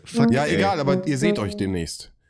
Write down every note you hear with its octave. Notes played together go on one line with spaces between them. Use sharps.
A#3
G#3
F#3
G#3